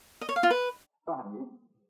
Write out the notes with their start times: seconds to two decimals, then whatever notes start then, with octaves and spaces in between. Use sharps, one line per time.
0.21 D#5
0.29 C#5
0.36 F5
0.43 F4
0.50 B4